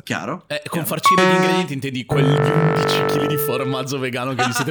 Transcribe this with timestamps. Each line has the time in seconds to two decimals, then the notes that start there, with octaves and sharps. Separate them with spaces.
1.05 C#6
1.18 F#3
2.12 G1 D3 A4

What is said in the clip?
Chiaro? Eh, con farcirli di ingredienti intendi quegli 11 kg di formaggio vegano che vi siete